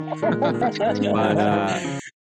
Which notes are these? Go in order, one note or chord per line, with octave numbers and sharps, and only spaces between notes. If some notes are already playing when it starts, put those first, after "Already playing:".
Already playing: D#3
A#2 G#3
D#3
G#2 B3
F3
F3
C#3